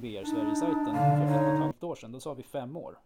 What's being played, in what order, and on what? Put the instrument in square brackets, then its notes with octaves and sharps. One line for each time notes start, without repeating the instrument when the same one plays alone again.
[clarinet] D4 [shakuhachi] D#4
[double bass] D3 [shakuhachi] F5
[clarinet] D#4 [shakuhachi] C#5